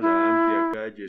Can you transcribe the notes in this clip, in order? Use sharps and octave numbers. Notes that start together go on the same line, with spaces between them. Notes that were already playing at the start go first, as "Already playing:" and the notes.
E4